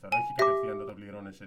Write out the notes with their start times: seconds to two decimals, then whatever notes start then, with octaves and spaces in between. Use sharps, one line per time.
0.12 G#5
0.39 G4 E5 D6 A#6